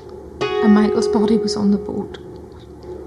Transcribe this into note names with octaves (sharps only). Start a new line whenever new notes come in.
F#4 G#4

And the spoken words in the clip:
and Michael's body was on the boat.